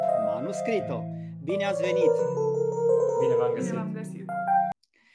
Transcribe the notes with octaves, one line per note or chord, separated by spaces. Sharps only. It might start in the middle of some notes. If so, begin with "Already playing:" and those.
Already playing: C3 D#3 F#3 C5 E5 F5
D#5
A2 E3
D5
C#5
B4
A#4
C#3 F3 B4
A4
A#4
A#4
C5
B4
A#4
B4
C3 D#3 F#3
F5
G5